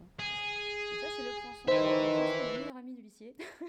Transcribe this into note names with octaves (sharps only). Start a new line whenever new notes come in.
G#4
D#3 B4 C5 E5